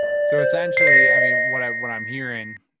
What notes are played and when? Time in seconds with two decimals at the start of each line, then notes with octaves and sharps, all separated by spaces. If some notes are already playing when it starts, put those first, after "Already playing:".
Already playing: D5
0.30 D5
0.38 C5
0.77 C5 C7
0.87 D5 A#6
1.17 D#5